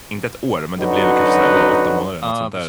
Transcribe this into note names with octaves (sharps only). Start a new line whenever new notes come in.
D3 F#3 C#4 D#4 F#4 B4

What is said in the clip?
inte ett år, men det blev ju kanske så här, vadå, åtta månader. något Ja, sånt där.